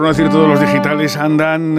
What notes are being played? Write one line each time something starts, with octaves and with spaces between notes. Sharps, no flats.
G3 D4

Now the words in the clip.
no decir todos los digitales, andan